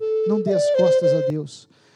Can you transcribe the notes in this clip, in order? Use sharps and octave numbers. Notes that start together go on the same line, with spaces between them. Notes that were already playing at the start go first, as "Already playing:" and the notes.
Already playing: A4
E5
D5
C5
C5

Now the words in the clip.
Não dê as costas a Deus.